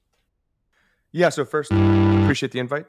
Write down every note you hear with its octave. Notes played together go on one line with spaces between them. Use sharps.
G2 E4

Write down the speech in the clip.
Yeah. So first, appreciate the invite.